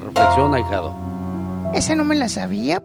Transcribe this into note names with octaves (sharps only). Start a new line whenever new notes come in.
F2 C5 E5 F5 A#5
F#2